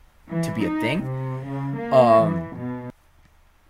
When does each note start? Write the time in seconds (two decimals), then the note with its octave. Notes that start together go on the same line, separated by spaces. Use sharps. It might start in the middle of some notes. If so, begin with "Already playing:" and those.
0.29 E3
0.64 D#4
1.02 C3
1.46 C#3
1.76 A#3
2.21 E3
2.55 B2